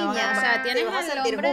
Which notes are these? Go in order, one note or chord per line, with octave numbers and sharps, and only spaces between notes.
C4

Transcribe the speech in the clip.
niña. vas O sea, te tienes a al sentir hombre...